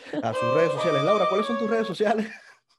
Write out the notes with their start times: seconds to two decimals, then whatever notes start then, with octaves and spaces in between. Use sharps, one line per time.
0.32 C5 D5
0.76 D#5 D6
1.44 C#5